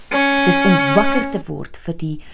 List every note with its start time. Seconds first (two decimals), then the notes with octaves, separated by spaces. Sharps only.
0.12 C#4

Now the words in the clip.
dis om wakker te word vir die